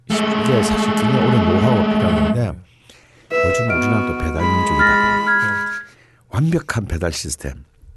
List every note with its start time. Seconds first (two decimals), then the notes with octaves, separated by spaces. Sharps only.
0.11 G#3 A3
3.31 B4 E5
3.68 B3 F#4 D#5 F6 D7
4.37 G#3 B5
4.79 F6 A6 A#6
5.27 F6 G#6